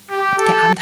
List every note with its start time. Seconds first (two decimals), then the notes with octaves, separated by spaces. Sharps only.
0.10 G4
0.38 A4